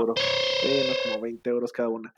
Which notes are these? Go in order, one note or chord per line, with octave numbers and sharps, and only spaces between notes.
C5 C#5